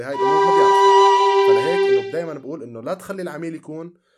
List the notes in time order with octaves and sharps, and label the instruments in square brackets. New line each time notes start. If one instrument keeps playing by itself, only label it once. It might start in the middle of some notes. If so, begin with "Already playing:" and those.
[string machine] G4 [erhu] B5